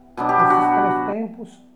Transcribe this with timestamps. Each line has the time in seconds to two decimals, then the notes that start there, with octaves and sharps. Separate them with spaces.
0.17 B2 F#3 B3 D4
0.29 G4
0.40 F#4
0.50 F#4